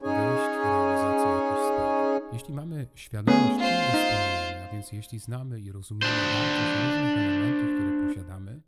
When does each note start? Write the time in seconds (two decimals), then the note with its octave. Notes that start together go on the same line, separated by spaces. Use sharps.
0.02 C#4 D#4 G#4 C#5 G#5
3.27 A3 B3 C#4 G#4
3.58 F4 C5
3.94 D#4
6.03 D4 C5